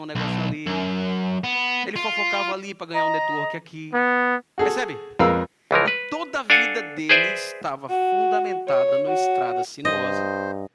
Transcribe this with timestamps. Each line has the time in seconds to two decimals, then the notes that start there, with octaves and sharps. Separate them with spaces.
0.15 B1
0.66 F#2
1.44 B3
1.96 F4
2.95 D#5 A#5
3.93 B3
4.58 F#4 G#4 A4
5.19 F2 G#3 A#4 B4 F5 E6
5.71 C#2 E3 F3 A#4
5.88 B4
6.50 D4 A4 F5 F#5 G#5
7.09 G#4 B4 C5 D5 E5
7.89 F#4
8.68 C#5
9.07 F#4
9.85 G2 C5 D#5